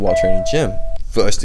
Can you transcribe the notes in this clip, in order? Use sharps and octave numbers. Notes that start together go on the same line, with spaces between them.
E5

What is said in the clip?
Wild Training Gym, first